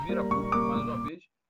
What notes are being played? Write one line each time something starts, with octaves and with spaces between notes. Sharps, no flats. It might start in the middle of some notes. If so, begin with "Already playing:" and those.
Already playing: A#5
G3 A#3
A#2 C#6
G3 A#3 D6
A#2